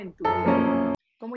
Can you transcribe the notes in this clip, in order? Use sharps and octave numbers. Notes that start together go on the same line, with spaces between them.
F#2 A4
F3 A#3 C#4
F#2